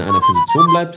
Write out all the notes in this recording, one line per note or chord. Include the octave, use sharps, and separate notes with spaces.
C#6
C6
B5
A#5
D6
C6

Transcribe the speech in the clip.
einer Position bleibt,